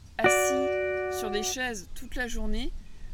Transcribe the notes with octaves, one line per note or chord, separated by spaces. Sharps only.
F#4 D5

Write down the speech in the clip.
assis sur des chaises toute la journée,